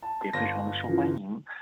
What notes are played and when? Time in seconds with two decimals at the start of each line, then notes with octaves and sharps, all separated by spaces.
0.02 A5
0.33 G1 A#6
0.88 C#3 E3 F3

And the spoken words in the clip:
也非常的受欢迎。